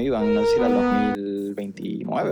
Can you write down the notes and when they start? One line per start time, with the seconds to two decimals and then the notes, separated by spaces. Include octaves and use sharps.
0.21 A#4
0.58 B3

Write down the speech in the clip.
iban, no sé si era el 2029